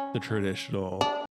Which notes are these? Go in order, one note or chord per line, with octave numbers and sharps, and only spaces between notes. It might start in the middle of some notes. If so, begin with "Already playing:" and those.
Already playing: C#4
D4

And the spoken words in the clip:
the traditional